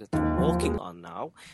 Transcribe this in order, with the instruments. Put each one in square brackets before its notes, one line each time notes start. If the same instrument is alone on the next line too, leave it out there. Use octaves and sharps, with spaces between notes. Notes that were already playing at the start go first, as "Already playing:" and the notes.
[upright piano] D#2 [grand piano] D#3
[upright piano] D#2 [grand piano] F3
[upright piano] G#3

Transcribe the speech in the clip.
that I'm working on now.